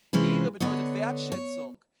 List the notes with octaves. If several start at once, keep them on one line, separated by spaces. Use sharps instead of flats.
C3 E3 G#3 C#4 F4 B4
D3 B3 C#5 D#5
C#5